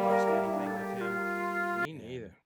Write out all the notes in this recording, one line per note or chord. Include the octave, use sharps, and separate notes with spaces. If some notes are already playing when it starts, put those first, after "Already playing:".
Already playing: G3 A#3
A#4
E4
E4
D4
A4
G4
G4
F4